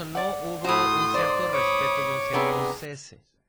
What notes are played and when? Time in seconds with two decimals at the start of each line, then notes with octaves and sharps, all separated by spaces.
0.15 D5 F#5
0.64 A2 F#4 C6 D#6
1.14 G#2 C5 D5
1.53 C#5 B5 D6 D#6
2.33 C3 B3 D4 G#4 A#5